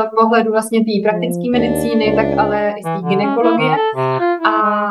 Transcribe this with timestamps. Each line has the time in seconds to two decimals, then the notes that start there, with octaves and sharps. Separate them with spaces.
1.11 F3
1.53 D#2 D4
2.03 C#2
2.84 E3
3.02 D3
3.23 C#4
3.43 E4
3.58 D#3
3.76 A4
3.95 C3
4.19 F4
4.40 E4
4.62 G#3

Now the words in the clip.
pohledu vlastně té praktické medicíny, tak ale i z té ginekologie a